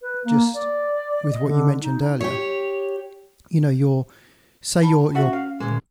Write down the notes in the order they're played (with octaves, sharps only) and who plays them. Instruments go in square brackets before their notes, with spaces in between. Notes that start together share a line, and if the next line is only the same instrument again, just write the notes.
[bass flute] B4
A#3
D5
D#5
D3
D#4
[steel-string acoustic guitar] G4 C#5
[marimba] G5 A5 B5
[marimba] C#4 [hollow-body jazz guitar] F#4 E5 F#5
[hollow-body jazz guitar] F5
[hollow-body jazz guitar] D2 G#3 [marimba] A#2 D#3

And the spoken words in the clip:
just with what you mentioned earlier, you know, your say your your